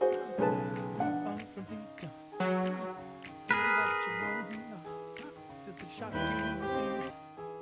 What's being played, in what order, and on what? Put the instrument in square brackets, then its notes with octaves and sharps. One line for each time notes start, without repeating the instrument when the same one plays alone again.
[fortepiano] F#4 G#4 C5
B1 C#3 G#4 B4 A5
D4 F#5
[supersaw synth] F#3
[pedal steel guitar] G#4 A#4 B4
[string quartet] D#2 G3 E4 B4 G5 G6
C4 G4